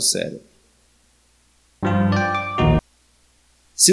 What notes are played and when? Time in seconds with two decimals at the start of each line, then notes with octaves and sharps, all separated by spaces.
1.83 G2 F3 F4
2.12 D5 G5
2.35 D6
2.58 A#1 D#2 D#4 F#4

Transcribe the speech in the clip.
cérebro. Se